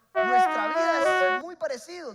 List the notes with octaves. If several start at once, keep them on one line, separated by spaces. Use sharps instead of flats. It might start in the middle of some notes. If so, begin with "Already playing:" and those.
F#4 E5
F#5
D#4
E4 E5
C#5
F#4 D#5
C#5